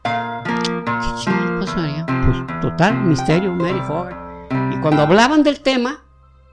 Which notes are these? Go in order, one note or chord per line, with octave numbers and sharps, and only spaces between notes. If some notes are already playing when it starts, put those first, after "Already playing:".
A#2 F5
F3 A#3
A#2
F3 A#3
E2
C3 F3
E2
C3 F3
G5
F2 F5
C5
C3 G3 D5
F2
C3 G3
A2 G5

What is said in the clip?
¿Qué chingados pasaría? Pues total, misterio, Mary Hogan. Y cuando hablaban del tema,